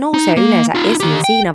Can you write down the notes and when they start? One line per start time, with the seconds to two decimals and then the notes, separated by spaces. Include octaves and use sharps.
0.14 D#4
0.37 A#3
0.75 D#4 F4
1.00 D#3 G4
1.24 G5